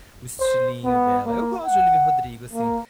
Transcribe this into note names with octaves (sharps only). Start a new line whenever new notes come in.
C5
B3
A#3
F#5
A#3